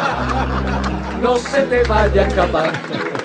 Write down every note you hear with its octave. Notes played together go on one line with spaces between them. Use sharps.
C2
C2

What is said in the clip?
no se te vaya a escapar.